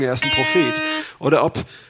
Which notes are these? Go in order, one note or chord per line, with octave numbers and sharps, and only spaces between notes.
D#4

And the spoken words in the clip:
er ist ein Prophet. Oder ob,